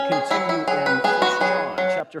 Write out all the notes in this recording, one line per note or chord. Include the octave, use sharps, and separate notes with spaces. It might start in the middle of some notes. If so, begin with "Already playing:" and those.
Already playing: C#4
G#4
F#3 E4
E4
F#3 G#4
B4
B3 G#4
F#4
F#3 G#4
F#3